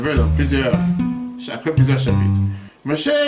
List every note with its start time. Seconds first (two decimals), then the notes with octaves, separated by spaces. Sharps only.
0.16 D#2
0.73 F3
0.99 B3
1.77 C3
2.08 G2